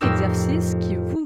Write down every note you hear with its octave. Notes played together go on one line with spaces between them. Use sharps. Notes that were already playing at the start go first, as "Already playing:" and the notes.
F2 A2 D#4 G4 A#4 E6